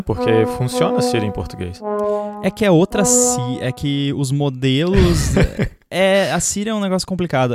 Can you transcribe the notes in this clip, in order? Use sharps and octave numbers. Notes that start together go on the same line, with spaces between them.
B3
B3
G#3
B3